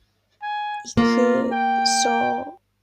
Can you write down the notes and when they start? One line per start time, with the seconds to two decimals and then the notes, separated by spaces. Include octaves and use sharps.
0.42 G#5
0.97 A#3 F4
1.52 G5